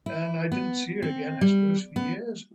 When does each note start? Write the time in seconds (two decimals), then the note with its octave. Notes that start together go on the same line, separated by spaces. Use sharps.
0.06 E4
0.52 B3
1.02 C4
1.41 G3
1.96 B3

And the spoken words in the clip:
And I didn't see her again, I suppose, for years.